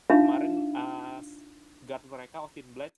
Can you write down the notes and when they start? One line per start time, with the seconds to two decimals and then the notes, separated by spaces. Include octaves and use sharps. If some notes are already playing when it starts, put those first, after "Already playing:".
0.10 D4 D#4 F4 E5 F5